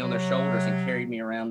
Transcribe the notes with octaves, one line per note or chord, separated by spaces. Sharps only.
C3 F#3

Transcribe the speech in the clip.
on their shoulders and carried me around